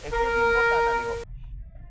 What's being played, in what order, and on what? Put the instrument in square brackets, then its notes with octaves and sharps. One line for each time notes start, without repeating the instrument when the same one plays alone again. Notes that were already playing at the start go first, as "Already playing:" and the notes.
[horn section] A#4